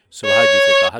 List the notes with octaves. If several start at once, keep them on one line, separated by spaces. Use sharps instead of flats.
C#5